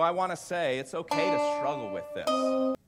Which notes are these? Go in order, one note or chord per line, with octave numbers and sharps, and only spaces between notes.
D4 D5
C4 D#5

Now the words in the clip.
I want to say it's okay to struggle with this.